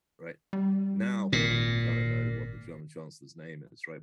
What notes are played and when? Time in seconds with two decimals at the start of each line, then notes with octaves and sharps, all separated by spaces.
0.53 G3
1.32 G#1 A#2